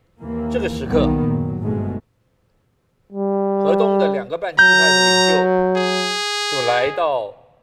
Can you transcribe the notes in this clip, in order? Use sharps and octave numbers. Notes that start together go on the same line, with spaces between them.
D#2 E3 A#3
B1 B2 D#3 G3 A#3 B3
F#1 A#2 F#3
G1 G#2 B2 G#3 A3
G3
F#3 A#5 G6
G#4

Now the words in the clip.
这个时刻，河东的两个半支派的领袖就来到